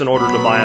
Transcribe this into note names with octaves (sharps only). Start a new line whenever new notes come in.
B2 F#3 B3 B5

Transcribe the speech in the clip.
in order to buy